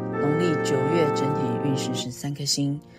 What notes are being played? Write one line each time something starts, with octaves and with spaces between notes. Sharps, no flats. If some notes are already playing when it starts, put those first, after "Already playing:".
Already playing: A#2 F#3 C4 D#4 G4
A4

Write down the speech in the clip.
农历九月整体运势是三颗星，